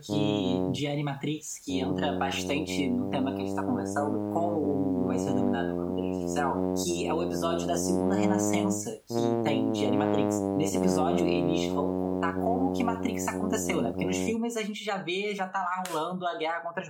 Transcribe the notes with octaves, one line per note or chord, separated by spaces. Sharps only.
G#2
F#2
F#2
F#2
F#2
G2
G#2
G2
F#2
G2
F2
F#2
F2
F#2
F2
F#2
G#2
A#2
A2
G#2
G2
F#2
F2
F#2
F#2
F#2
F#2
F2
F#2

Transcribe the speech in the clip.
que de Animatrix que entra bastante no tema que a gente está conversando, como o mundo vai ser dominado por uma inteligência artificial, que é o episódio da segunda renascença que tem de Animatrix. Nesse episódio, eles vão contar como que Matrix aconteceu, né? Porque nos filmes a gente já vê, já tá lá rolando a guerra contra as